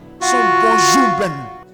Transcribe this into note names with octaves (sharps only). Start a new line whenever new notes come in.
F4 F#4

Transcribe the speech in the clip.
son bonjour même,